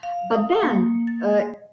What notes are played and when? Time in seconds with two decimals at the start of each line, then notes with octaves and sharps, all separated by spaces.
0.03 F5
0.34 D#6
0.63 A#3
1.07 A6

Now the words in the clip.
But then uh,